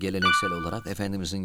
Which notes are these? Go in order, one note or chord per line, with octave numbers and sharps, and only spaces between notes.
D6 F#6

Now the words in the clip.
geleneksel olarak Efendimizin